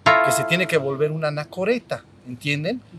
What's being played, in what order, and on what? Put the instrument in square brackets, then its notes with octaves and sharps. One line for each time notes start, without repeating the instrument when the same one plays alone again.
[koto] E4 F4 A4 C#5 A#5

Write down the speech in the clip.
que se tiene que volver una anacoreta, ¿entienden?